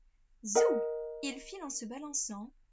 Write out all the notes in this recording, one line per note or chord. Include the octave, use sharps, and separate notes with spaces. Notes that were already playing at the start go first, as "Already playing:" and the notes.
A#4 D#5 F#5